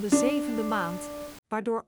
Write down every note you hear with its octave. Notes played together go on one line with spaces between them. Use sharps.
D4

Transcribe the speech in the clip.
de zevende maand, waardoor